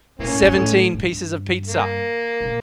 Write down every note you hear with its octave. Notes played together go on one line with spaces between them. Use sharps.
A#2 E3 A#3 C#4
A2
G2
A2
G2
A#3
A#2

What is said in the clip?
17 pieces of pizza